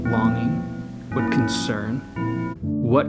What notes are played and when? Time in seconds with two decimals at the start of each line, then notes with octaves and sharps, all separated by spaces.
0.05 A#2 F3 A#3 C4
1.11 G#2 F3 A#3 C#4
1.19 E4
1.28 C#4
2.16 A#2 F3 C4 E4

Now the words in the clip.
longing, what concern, what